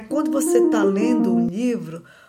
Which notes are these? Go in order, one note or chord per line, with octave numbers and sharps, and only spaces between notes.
D#4
F4
D#4
G4
D#4
A#3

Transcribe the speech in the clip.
Quando você está lendo um livro,